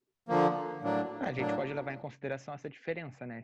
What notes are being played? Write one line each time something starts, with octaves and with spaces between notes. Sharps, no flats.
D3 F3 A#3
A2 F#3 A#3 D4
A2 F#3 A#3 D4